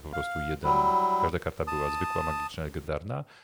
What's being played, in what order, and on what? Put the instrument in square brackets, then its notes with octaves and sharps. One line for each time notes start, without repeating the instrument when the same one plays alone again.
[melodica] F5
F#3 G3 E4
A5 D#6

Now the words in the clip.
po prostu jeden, każda karta była zwykła, magiczna, legendarna,